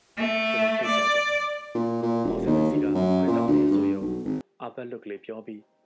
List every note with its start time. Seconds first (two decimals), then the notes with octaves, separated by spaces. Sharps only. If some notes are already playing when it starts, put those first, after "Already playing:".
0.17 A3
0.85 D5
1.75 A#2
2.03 A#2
2.25 E1
2.47 D#2
2.71 D2
2.94 F#2
3.27 A#2
3.48 D2
3.71 G2
4.01 B1
4.25 G#1